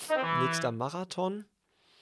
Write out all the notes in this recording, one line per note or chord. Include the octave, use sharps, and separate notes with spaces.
D#4
C4
E3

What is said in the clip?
nächster Marathon.